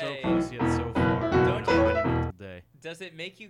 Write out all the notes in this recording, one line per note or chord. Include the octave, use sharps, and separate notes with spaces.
B1 A2 E3
E1 E2 B2
F#1 E2 B2 B4
E4
F#1 E2 B2 F#4
E1 E2 E3 B4
C#5
B4
E5
E1 E2 B2